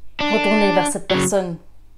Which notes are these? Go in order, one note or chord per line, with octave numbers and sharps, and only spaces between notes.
D4
C#3 F#3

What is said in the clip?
retourner vers cette personne,